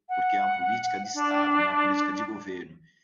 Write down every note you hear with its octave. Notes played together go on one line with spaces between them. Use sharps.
F#5
D4